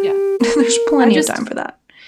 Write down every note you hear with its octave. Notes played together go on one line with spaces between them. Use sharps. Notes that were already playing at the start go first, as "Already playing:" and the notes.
Already playing: G4
A#4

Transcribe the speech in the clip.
Yeah. There's plenty just- of time for that.